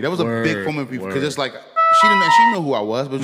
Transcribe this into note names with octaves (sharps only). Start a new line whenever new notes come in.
E5
B5
A#5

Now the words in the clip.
That was a big moment for me because it's like she didn't. She knew who I was, but Mm-hmm.